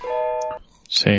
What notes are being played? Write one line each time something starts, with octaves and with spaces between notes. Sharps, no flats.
B4 D#5 A5 B5